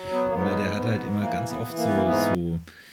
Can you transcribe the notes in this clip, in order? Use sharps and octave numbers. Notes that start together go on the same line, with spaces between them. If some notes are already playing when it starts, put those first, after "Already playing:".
Already playing: F#3
B3
A#3
G#2 B3
G#2 B3
E3 A#3
B3
E3
A#3
B3
A#3
G#2 B3